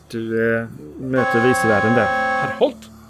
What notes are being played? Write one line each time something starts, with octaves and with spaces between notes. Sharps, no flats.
C4 C#5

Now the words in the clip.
du eh, möter vicevärden där. Herr Holt!